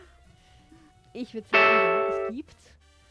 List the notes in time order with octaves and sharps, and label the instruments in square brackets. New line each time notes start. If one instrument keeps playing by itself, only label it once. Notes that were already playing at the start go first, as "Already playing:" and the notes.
[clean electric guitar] G4 A4 C#5 E5